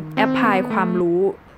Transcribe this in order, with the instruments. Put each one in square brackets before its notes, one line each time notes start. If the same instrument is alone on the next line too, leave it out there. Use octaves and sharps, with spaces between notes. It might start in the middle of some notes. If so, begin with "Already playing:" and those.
Already playing: [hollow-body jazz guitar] D#3
[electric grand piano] C4
B3
A3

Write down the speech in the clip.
แอพพลายความรู้